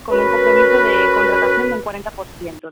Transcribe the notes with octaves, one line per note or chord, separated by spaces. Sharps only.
C#4 F#4 A#4 B4